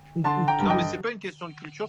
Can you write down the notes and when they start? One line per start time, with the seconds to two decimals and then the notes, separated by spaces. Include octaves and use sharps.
0.24 D3 A5 C6
0.47 G5 A#5
0.59 G2
0.70 D#5 G5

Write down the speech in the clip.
Et, et Non, mais c'est pas une question de culture.